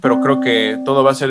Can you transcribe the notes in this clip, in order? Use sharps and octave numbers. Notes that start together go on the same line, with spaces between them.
C4 D5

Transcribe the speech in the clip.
pero creo que todo va a ser